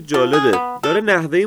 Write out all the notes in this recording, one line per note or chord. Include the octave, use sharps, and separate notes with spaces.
F3
G#4
B3
A4